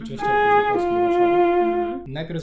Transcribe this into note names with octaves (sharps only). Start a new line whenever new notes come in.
G#4
F4